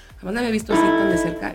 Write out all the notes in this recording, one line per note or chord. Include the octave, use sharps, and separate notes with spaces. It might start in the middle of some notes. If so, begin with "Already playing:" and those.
D#4 E4 A4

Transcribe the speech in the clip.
Jamás la había visto así tan de cerca.